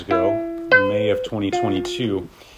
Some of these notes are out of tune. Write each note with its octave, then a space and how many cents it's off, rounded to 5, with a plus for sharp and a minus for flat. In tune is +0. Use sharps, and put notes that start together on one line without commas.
E4 +25
C5 -45
F4 +25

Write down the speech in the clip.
ago, May of 2022,